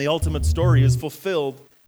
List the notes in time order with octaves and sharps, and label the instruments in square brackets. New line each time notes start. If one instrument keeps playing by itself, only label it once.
[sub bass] E2
D#2
B2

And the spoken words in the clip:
the ultimate story is fulfilled